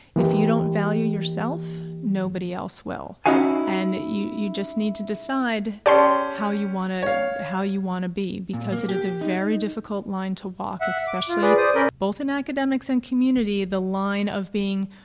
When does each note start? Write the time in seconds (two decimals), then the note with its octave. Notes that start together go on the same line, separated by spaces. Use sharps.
0.16 E3 A#3 G4
3.26 C#4 D#4 E4 F#4 F5 G#5
5.86 C#4 G4 D5 A5 C6
7.03 C#5 F5
8.53 A#2
8.72 A#3
8.89 G4
9.21 D#4
10.81 E5 F#5
11.07 D6
11.29 F4
11.42 G#4 B4 D5
11.57 C5 D5 D#6
11.75 C#4 A#4 D5 B5 G6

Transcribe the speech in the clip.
if you don't value yourself, nobody else will. And you, you just need to decide how you want to how you want to be because it is a very difficult line to walk especially both in academics and community the line of being